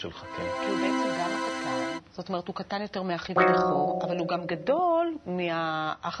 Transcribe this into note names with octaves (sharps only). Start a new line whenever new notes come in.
C4 E4 C5 B5 F#6 C7
F3 F#3 D#4 F#4